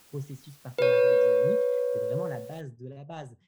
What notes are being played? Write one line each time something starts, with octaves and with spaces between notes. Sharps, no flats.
B4 C#5